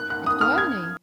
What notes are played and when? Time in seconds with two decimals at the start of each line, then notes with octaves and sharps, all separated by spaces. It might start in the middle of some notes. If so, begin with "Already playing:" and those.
Already playing: F#6
0.10 F#6
0.26 D#6
0.41 F6
0.58 G#6